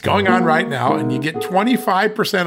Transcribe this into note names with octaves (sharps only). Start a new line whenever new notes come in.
G2
F#3 G#3 A#3 F#4
D3 G#3 D#4 E4 A#4
B3 G#4 A4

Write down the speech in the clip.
going on right now and you get 25%